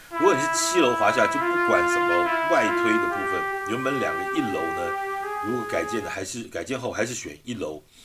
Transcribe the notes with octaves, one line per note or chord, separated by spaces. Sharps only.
E4
E4
F4
E4
F4
G4
G4
G4
G#4